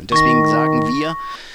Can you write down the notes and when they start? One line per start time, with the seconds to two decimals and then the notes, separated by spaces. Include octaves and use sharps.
0.12 D#3 C#6 A#6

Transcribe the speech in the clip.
Und deswegen sagen wir,